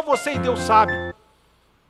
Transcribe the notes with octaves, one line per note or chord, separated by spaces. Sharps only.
F5
F2
C4
A6